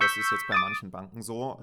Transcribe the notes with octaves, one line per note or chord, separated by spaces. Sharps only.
C#6 E6 G6 B6
D6 D#6 A6